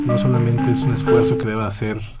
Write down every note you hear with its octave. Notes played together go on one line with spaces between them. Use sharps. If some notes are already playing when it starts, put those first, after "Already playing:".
Already playing: D4
G3
D3
C4
D3
C4 A4